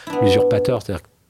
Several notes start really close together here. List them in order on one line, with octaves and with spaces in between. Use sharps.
E4 D4 B3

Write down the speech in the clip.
l'usurpateur, c'est-à-dire que